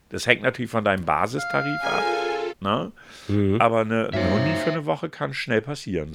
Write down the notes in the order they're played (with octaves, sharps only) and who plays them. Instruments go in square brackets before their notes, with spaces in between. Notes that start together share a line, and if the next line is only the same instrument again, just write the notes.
[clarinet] F5
[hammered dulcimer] C#3 G4 A#4 [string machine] F4 A4 [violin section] G#5
[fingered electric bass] G2 G3 [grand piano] F#3 A#3 C#4 [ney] D#4 [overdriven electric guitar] C5 E5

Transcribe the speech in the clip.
Das hängt natürlich von deinem Basistarif ab. Ne? Mhm. Aber eine, ein Hundi für eine Woche kann schnell passieren.